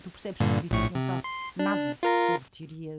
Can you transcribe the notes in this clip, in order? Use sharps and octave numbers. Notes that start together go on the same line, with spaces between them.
G2 A#2 D3
A#1 A2 C#6
C3
C6
D4
F4 A#4 A#5